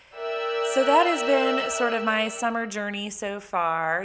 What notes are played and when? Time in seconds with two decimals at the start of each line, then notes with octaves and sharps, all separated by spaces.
0.16 A#4 D5 E5 G5 E6 F#6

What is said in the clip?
so that has been sort of my summer journey so far.